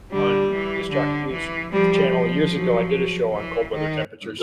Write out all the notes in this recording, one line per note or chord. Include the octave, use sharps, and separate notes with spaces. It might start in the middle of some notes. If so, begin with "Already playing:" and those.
D3 G3
E3
D3
E3
F3 G3
F#3
E3
D#3